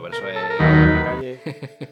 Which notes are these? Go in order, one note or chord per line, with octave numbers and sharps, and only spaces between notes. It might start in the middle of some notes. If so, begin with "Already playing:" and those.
A#4
A4
A#4
D#2 D#3 F#3 B4